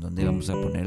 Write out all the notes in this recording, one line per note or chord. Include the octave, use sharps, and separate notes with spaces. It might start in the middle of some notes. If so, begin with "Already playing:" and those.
D2 D3 F#3
D3 G3 B4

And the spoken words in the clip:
donde vamos a poner